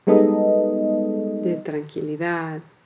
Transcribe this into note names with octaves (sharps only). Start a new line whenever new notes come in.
G3 G#3 B3 D#4 A4 D#5